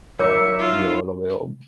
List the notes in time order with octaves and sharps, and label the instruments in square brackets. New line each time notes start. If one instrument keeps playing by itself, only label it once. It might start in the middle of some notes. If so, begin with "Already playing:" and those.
[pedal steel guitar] F#3 D#4 E5 [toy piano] A#4 C#5 D6 [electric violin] C#7
[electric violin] F4